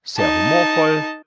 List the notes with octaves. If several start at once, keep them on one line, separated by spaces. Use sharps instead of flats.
D#4 A5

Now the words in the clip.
Sehr humorvoll,